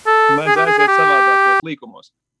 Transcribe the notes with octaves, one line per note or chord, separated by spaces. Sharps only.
A4
G#4
G4
G#4
G#4
G4